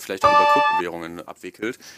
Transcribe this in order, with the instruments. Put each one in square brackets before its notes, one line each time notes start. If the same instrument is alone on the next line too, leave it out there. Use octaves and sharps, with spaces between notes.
[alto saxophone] D5 [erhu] A5 [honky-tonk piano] D6